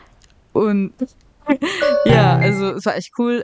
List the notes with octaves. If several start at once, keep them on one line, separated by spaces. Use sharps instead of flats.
C#5 D5 F#6
C3 E3 G5 G#5
C7